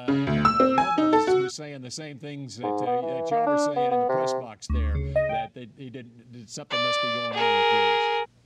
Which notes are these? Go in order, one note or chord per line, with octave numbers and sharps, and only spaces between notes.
C#3
D2
E6
C4
G#5
D#4
A4
F#4
G#2
B3
E3
A#3
D4
B3
B3
C3
D2
C#3
D#5
G5
D5
G#4 A#4